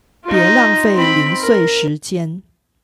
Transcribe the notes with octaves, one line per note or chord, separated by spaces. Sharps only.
D#4 F4
C4 B5
A#4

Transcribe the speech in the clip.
别浪费零碎时间。